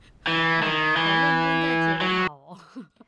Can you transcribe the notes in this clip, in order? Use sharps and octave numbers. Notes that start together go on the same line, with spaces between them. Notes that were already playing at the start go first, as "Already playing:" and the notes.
E3
D#3
E3
F#3